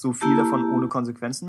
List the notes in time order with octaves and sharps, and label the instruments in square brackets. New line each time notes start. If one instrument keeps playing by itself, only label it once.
[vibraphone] A#3 E4 G4 A5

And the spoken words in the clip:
so viel davon ohne Konsequenzen